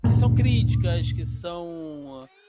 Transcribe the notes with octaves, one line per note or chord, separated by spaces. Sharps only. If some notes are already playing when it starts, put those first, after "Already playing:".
D2 G2 A#2 A#3